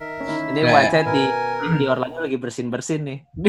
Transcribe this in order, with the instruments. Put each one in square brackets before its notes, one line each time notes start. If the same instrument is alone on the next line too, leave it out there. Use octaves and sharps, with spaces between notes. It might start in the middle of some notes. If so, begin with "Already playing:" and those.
Already playing: [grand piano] D#3 D#4 [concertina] A#4 E5
[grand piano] C#4
[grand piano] D#3 D#4 [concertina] E4
[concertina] G#5
[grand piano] B2 B3 [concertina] A#4